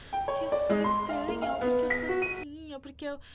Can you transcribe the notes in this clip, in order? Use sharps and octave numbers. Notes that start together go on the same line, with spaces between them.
G5
C#5
D5
G#3
C6
F5
A#3
F5
B3
B6
F#4
D#7